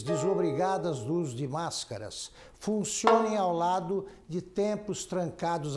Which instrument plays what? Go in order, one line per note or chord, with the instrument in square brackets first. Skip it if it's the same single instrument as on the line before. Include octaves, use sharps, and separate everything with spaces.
[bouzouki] G4 G#4 D#5 A5
[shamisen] A3 A#3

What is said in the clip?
desobrigadas do uso de máscaras funcionem ao lado de tempos trancados